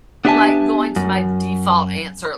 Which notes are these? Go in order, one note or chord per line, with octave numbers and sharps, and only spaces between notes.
B3 D4 G4 E5 G#5 A5
F#2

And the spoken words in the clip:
like going to my default answer.